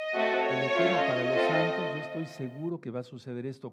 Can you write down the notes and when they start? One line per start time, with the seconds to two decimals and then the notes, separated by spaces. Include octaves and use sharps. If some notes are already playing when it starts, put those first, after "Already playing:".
Already playing: D#5
0.14 A3 C4 F#4 A4
0.44 C#5
0.74 A3 C#4 F4
1.03 D#5
1.33 A3 C4 F4 A4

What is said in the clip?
el Eterno, para los santos, yo estoy seguro que va a suceder esto.